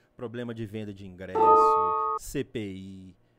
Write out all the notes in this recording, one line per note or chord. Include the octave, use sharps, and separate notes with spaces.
A4
D#5
A4
C#6